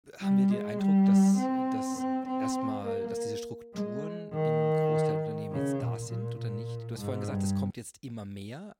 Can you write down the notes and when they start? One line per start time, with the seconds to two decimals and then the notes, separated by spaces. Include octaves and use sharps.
0.21 G3
0.51 G#3
0.79 G3
1.38 C4
1.97 C4
2.27 C4
2.85 A#3
3.74 G#3
4.33 D#3
5.51 C#3
5.81 A#2
6.09 A#2
6.39 A#2
6.99 G#2
7.28 G2